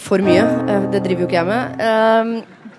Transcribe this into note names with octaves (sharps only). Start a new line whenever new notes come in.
F2 B2 C4 D#4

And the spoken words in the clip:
for mye, eh, det driver jo ikke jeg med eh,